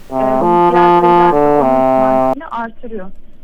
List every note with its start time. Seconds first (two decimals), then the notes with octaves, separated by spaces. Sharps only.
0.12 C3
0.42 F3
0.72 F3
1.02 F3
1.32 D3
1.62 C3